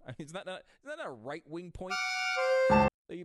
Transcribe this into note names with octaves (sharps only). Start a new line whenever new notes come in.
F#5 D6 F6
C5
C#2 A5 E7